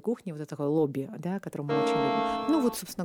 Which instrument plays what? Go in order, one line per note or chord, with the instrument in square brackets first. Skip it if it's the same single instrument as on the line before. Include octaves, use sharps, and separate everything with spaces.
[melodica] A3 E6 [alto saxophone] A#3 [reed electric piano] C#4 D#4 A#4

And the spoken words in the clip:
кухни вот это такое лобби, да, которое мы очень любим. Ну вот, собственно